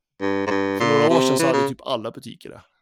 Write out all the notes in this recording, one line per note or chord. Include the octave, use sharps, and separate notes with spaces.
G2
G#2
G2
A#2
C3
E3
C#3